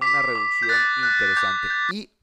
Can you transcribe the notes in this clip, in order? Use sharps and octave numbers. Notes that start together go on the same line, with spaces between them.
D6 B6
D6
G6
F#6 A6
F#6
D6 G6
G6